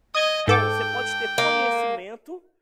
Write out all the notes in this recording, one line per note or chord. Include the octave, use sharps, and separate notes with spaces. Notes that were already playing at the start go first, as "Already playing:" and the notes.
D#5 D#6 G#6
G#2 A4 G5 D6
A#3